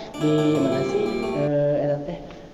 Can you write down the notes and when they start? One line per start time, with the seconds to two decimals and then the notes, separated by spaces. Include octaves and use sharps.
0.14 D4
0.21 A2 E4
0.38 A2 D4
0.55 F3 E4
0.72 G3
0.89 A#2
1.06 G3
1.23 A3